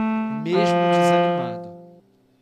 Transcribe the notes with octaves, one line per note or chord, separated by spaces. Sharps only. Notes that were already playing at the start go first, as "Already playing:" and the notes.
Already playing: A3
F3